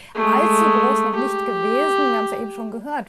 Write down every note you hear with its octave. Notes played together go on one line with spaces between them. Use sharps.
G#3 A3
G4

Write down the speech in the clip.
allzu groß noch nicht gewesen. Wir haben es ja eben schon gehört.